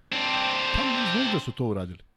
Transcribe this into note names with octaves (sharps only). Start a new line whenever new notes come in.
C4 D4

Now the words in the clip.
Pa iz nužde su to uradili.